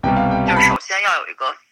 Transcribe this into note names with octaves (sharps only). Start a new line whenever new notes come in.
C2 B2 G3 G5
F5
G5
A5
B5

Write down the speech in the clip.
就是首先要有一个